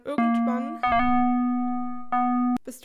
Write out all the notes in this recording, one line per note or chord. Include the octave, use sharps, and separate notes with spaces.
A#3
B3
A#3
B3
B3